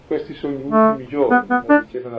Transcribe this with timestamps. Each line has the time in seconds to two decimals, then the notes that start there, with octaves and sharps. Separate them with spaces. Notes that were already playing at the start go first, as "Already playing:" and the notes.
0.71 A3
1.30 B3
1.50 B3
1.70 D4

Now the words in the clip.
Questi sono gli ultimi giorni, lo dicevano